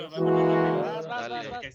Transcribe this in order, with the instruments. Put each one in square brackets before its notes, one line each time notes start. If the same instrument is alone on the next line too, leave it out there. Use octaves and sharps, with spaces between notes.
[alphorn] E3 [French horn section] G#3 A#3 F#4